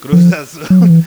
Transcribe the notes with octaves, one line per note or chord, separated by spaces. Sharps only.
F3
F#3
F3
E3